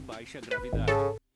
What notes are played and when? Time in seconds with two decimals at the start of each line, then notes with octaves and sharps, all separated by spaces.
0.51 B4
0.73 G#1
0.88 C#3 A4